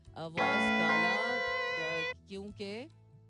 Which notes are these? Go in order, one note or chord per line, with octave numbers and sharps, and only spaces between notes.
A2 C#4 B4 F5
C5 F5 A#5